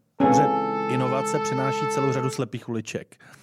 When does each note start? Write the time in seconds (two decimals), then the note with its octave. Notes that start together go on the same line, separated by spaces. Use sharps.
0.20 C#2 E3 G#3 C4 C#4 G#4 A4 B4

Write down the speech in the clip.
že inovace přináší celou řadu slepých uliček.